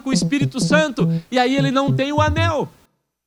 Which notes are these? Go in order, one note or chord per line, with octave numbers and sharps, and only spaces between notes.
F3
E3
C3
E3
F3
E3
D3
C3
G2
E2
G2